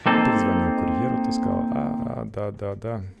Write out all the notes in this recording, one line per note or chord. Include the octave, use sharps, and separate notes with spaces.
A#3 C4 D#4 A4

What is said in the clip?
Перезвонил курьеру, то сказал, а, а да, да, да,